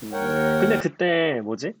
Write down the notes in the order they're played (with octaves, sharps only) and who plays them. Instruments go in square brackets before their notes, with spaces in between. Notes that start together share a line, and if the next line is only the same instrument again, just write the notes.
[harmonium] D#2 A#4 C#5 F#5 G5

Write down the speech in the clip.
음, 근데 그때 뭐지?